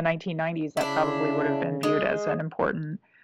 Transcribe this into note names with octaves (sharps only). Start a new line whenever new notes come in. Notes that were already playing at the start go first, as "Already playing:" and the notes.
C#3 D4 E4
G#3